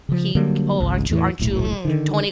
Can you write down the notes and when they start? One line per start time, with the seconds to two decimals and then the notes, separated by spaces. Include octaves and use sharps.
0.09 C#3 F3
0.35 D3 F#3 G3 A#3
0.80 G#1 C#2
1.10 E2 A2 E3
1.39 D#1 B1 A2
1.85 D3 D#3